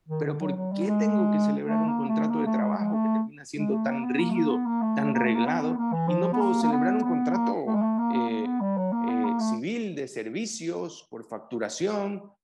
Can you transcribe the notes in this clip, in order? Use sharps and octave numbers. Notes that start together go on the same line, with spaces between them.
D#3
D3
F#3
F#3
G3
G#3
A3
A#3
A3
A#3
A3
G#3
G#3
A3
G#3
A3
A#3
B3
A#3
A3
A#3
B3
A#3
A3
A#3
A3
A#3
B3
B3
A#3
E3
F3
B3
A#3
A#3
B3
B3
A#3
A3
G#3
A3
A#3
A#3
A#3
B3
G3
F#3
A#3
B3
A#3
A3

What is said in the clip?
pero ¿por qué tengo que celebrar un contrato de trabajo que termina siendo tan rígido, tan reglado, y no puedo celebrar un contrato eh, eh, civil de servicios por facturación?